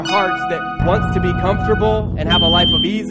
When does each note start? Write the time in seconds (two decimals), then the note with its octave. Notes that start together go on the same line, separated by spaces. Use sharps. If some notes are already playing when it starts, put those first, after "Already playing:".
0.05 F#5 D#6 F#6
0.80 F1 A#1
2.31 G7